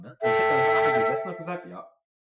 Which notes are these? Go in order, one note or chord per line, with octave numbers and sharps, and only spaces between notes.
A4 E5 G5